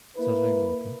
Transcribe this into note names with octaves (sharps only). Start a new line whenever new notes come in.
A#3 E4 B4